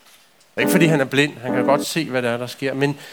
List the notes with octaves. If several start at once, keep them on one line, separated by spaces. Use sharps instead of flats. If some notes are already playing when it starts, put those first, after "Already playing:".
G#3 B3 D4 G#4
G#3 B3 D4 G#4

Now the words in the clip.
Ikke fordi han er blind, han kan godt se, hvad der er, der sker, men,